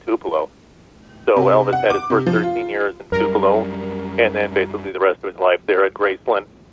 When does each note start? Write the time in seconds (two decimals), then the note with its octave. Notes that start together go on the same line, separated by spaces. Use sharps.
1.36 C3
1.73 F#5
1.90 D6
2.10 C3
2.26 F3
2.43 F4
3.12 F#2 G3 A#4